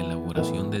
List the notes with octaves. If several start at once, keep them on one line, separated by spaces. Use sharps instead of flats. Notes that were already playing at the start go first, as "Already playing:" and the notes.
Already playing: E3 B3 E4
A2 E3 B3 E4